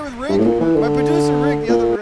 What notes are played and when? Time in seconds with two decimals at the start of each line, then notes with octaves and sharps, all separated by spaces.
0.29 G2
0.38 A2
0.45 A#2
0.61 E3
0.75 D3
1.69 A#2